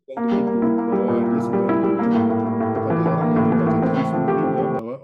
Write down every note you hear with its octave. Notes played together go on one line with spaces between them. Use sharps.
A#3
G3
A#3
E4
A#3
G3
A#2
A#3
A#2
G3
E4
G3
A#3
A2
A2
A2
A2
A2
E3
E3
A#3
A2
E3
A2
C4
C4
F3
G4
C4
G4